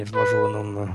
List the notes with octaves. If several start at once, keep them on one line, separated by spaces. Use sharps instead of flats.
B4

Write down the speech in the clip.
informasjon om,